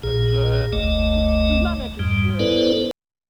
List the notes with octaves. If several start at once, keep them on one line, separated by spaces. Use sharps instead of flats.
A#1 A#2 G#4
F#1 D2 A3 D#5
F2 G#2 G3
B3 E4 A4 B4 C5 D5